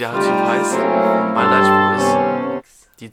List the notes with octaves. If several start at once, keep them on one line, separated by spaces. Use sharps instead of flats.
G3 A3 D#4 F4 G4
F#3 A3 A#3 C4 C#4 E4
G2 G3 G4 A4 A5 C6
C3 D#3 B3 C#4